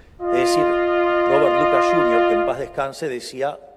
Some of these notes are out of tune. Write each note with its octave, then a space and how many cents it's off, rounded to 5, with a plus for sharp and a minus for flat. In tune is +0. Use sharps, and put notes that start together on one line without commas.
F4 +0 D#5 -25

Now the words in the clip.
Es decir, Robert Lucas Jr., que en paz descanse, decía